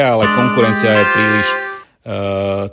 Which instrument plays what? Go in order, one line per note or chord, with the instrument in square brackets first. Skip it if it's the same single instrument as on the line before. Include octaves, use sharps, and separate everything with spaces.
[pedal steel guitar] G#3 [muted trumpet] D4 [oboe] D5
[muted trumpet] G4
[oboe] F4 [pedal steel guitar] C5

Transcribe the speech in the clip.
ale konkurencia je príliš uh,